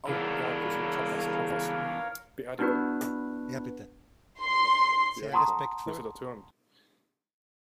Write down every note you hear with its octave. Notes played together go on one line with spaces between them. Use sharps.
C#3 E3 B3 D4 A#4 C#5 F5
B3 D4 E4 F#4 B4
C6
F#5 A5 A#5 C6 C#6 D#6